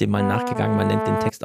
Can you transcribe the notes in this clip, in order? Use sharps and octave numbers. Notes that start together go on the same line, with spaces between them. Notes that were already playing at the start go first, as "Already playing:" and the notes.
B3
A3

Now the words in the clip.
dem mal nachgegangen, man nennt den Text